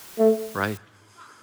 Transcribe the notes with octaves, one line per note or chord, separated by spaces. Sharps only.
A3